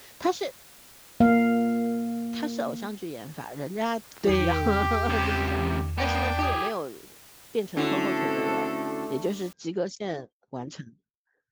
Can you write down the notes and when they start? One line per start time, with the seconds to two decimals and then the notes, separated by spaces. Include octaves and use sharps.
1.20 A#3 F5
4.28 E2 G4
5.10 C#2 C3
5.98 A#3 B3 D4 D5 G5
6.39 G4 G#4
7.77 D3 A3 C4 C#4 E4 F#4 A4